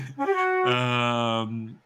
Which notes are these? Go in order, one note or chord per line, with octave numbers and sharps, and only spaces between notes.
C#4
G4
F#4